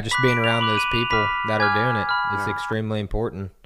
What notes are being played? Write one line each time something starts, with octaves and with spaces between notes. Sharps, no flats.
B5 D6 F#6 B6
D7
F7
B5 D6 F#6 F#7
D#7
F7
B5 D6 F6 B6
G#5 D6 F6 G#6
B5 F6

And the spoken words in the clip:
Just being around those people that are doing it is Yeah. extremely important.